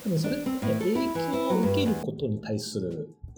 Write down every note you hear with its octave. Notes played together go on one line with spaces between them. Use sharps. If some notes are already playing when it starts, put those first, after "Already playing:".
D4
C4
A2
A4
E4
E3
E4
F#3
G2
E2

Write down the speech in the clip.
多分それって影響を受けることに対する